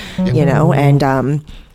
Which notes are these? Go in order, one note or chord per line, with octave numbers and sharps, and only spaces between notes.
F#3
B2
E3
D3
C#3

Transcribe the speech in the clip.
you know and um